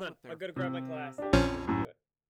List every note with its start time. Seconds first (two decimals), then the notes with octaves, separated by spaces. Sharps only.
0.56 C3
1.18 D4 G4
1.33 A#1 F2 F3 C#4
1.68 F#2 A2